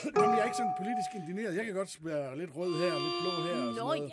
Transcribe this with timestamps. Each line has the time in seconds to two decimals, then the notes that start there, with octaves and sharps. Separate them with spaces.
0.16 G#4 F#5 D6
2.66 F4 D6